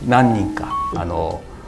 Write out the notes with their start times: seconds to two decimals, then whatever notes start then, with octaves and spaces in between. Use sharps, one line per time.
0.17 G5
0.32 D#4
0.70 C#6